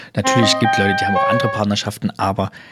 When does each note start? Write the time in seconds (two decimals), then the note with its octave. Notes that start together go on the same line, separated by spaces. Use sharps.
0.25 C4
0.42 D#5
0.65 G5
1.16 C#5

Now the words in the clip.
Natürlich gibt Leute, die haben auch andere Partnerschaften, aber